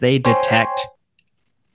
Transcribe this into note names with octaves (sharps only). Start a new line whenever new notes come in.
C5 C#5 G5 G#5 C6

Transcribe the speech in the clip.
they detect